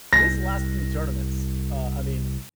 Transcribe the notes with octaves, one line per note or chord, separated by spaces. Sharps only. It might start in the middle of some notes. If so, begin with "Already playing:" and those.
C2 A#6